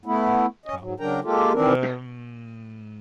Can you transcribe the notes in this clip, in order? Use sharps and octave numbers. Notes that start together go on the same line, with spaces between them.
A3 B3 E4
C#4 D#5
G#2 F#3
C#3 F#3 D4 A#4 G5 A#5
G#3 A#3 F4 G4 A4
D#3 E3 C4 D4 A#4